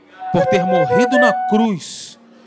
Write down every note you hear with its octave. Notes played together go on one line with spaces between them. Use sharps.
F#5
C#5
C5
C5
B4
D5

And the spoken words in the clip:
por ter morrido na cruz